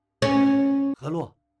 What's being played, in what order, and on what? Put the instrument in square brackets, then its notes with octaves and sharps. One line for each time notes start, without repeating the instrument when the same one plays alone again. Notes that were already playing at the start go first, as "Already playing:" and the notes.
[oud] C#4